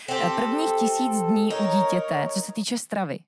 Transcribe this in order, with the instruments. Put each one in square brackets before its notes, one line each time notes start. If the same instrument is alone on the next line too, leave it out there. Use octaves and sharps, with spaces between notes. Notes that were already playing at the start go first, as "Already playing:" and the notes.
[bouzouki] C4 G4 [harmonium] A4
[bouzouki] D#4 [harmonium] A#4 C#5